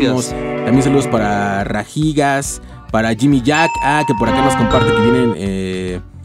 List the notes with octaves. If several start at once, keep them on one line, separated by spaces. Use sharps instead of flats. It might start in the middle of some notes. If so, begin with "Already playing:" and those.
B2 D3
A#5 E7
C#3 C4 C#4
A2 D4 A#4 E6